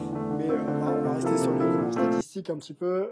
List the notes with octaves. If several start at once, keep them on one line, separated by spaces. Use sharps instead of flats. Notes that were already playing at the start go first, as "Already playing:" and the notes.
Already playing: E2 D3 A3
D3 A3
D3
A3 C4 F4 A4
D3
A3 C4 F4 A4
C3
F3 A#3 E4 A4
C3
F3 A#3 E4 A4
A#2
A3 C4 F4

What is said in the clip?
mais on va on va rester sur l'élément statistique un petit peu.